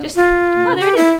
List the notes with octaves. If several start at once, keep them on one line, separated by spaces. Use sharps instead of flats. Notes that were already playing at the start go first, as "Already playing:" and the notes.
F4
G4
E4